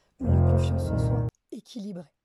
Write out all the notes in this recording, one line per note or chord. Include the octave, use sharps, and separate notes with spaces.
F1 F2 C3 F3
C2 A#2 D#3